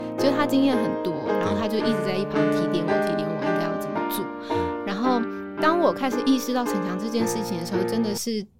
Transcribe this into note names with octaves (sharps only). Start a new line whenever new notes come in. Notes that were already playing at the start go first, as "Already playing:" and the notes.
Already playing: A#2 F3 C4 D#4
A#2 F3 C4 D#4 G#4
A#3 D#4 G#4 C5
A#3 D#4 G#4 C5
D3 G#3 D4
D3 G#3 D4
G#3 D4 G4
G#3 D4 G4
A#3 D4 F4 A#4
A#3 D4 F4 A#4
G3 D4 G4
G3 D4 G4
A#3 D4 G#4 C5
A#3 D4 G#4 C5
A#2 F3 A#3
A#2 F3 A#3